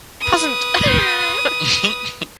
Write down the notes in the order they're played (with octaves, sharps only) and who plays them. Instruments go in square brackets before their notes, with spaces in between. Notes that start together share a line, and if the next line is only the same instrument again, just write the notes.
[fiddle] B4 D#6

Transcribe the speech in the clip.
passend. ja,